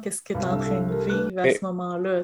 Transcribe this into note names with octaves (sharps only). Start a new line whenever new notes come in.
C2 F5
D4 A4 F5
A5
G4 A4 A#4
A3 D4 B4 F#6